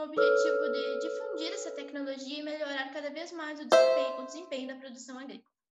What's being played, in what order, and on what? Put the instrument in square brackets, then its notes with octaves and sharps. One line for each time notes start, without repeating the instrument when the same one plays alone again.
[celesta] A4 B4 C#5 E6 F6
[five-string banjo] C5 E5